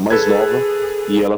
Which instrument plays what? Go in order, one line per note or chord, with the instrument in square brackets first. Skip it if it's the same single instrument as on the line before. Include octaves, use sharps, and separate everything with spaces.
[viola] G#4 [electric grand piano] A4 B4 G#6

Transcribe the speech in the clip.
mais nova e ela